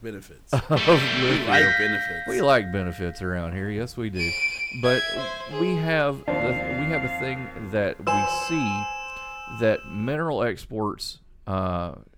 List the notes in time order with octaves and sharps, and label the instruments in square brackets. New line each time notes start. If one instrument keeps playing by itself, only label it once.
[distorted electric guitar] G3 A3
[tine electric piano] F5 G6 A#6 B6
[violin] D7 D#7
E5 G#6
C5
G#4
[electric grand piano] D#2 F3 C4 [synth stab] D4 C5 [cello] F5
[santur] C5 G#5 C6 [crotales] E6 E7